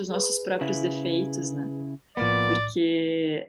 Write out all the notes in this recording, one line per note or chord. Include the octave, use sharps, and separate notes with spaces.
G#4 B4
C#3 E4
B1 A2 F3 A#3 B3 D5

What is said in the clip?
os nossos próprios defeitos, né? Porque